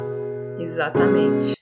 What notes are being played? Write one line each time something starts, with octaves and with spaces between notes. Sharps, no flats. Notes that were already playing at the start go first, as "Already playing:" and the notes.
Already playing: B2 B3 G#4 B4
B2 G#3 C#4 G#4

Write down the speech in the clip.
Exatamente.